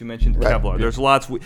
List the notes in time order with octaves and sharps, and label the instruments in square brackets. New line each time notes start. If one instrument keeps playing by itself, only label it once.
[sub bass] E1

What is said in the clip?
You mentioned Right. Kevlar. There's lots.